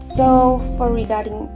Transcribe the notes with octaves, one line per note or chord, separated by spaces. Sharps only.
F1 C3 C4